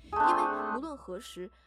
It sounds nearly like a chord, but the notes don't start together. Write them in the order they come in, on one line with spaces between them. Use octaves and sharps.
G#4 A3 D4 C4